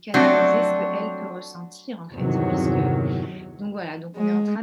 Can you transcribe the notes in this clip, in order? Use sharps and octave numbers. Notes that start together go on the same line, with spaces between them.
F3 F#3 A3 C4 D4 F#4
G1 E2 C3 D#3 F#3
G#3